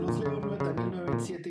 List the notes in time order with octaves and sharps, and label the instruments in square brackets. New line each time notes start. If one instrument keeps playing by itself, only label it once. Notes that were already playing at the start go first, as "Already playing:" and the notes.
Already playing: [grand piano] F2 D3 A3
[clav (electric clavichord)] A#2
C#3
C#3
C#3
A#2
C#3
A#2